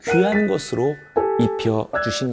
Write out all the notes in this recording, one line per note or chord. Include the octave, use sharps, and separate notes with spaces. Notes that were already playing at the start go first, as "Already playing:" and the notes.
A#4 F#5 F#6 D#7
A6 B6
G4 A4 G#5
D5 E6 F#6 G#6